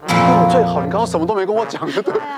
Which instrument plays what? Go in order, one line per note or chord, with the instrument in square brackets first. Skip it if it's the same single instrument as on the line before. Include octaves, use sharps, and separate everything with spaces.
[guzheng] F2 A#2 F3 A#3 E4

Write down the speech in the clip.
对我最好。你刚刚什么都没跟我讲，对不对？